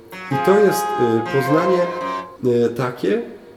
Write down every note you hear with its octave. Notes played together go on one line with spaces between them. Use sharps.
F#3
F3 G#4
G#4
F3
A#2 C5
A#2
G#2
G#2
F#2